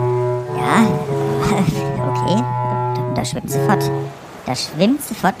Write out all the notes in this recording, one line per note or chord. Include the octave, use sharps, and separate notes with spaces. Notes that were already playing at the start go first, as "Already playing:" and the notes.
Already playing: B2
B2 D3
A2 C#3
A2 C#3
B2
A2 C#3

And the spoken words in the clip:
Ja, okay, da, da schwimmt sie fort. Da schwimmt sie fort.